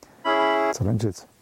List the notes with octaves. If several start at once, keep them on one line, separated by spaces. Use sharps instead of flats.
C#4 E4 G#4 B5
B5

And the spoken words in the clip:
Înțelegeți?